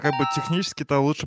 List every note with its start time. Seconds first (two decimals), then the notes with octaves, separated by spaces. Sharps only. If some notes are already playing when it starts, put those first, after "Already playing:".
0.05 G5
0.13 A#5
0.21 E6